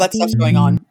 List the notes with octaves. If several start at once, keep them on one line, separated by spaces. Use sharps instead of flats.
A3
A#2
F3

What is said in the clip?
that stuff's going on.